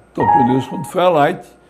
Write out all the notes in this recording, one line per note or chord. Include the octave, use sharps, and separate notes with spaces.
A#5
G#5